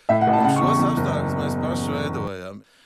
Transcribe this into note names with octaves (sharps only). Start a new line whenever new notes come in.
A2 E5
F#5
A1
A5
C#3 F#5
C#6
E2
C#6
E2
F#1